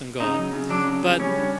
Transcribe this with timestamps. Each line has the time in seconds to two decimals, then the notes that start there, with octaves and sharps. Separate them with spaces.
0.20 C#3 D#4
0.37 F#3
0.53 C#3
0.69 F#3 D4
0.87 C#3
1.03 C#3
1.20 G3 C#4
1.37 D4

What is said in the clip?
and God. But